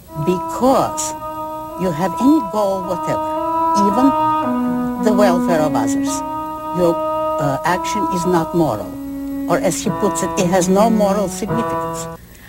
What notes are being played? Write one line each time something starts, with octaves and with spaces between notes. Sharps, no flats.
E4
D#4
D#4
E4
D#4
E4
D#4
B3
B3
C#4
D#4
D#4
E4
D#4
C#4
E3
F#3
E3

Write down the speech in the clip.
because you have any goal whatever, even the welfare of others, your uh, action is not moral. Or as he puts it, it has no moral significance.